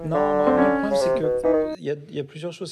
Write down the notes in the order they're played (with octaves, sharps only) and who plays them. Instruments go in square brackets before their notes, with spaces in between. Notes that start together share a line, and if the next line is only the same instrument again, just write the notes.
[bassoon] D3
[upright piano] C4
C#4
[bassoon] C#3
C3
B2
[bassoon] E3 [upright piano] D#4
[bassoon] D#3